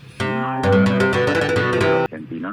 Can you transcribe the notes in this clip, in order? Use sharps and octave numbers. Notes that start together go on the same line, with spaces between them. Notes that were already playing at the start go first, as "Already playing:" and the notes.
C3
G2
A2
B2
C3
B2 D3
D3
E3
D3
E3
B2 D3
F3
C3 E3